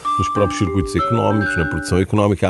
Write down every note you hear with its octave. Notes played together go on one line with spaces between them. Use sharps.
D4 D6
D4
G4
C#5 E6
D4
G6
F#6
D4